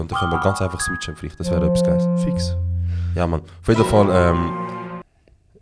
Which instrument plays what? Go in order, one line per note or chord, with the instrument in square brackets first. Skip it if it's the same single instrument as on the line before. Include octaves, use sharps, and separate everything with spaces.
[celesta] G5 C6 D6 D#6 F6 G7
F#5 G#5 B5 C#6 D#6 F6
D#6 G#6
[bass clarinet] F3
[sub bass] F2
[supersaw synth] A#2 F3 [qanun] F#3 A#4 E5 [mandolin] G4 B5
[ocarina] C6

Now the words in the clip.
und dann können wir ganz einfach switchen vielleicht. Das wäre etwas Geiles. Fix. Ja, man. Auf jeden Fall, ähm,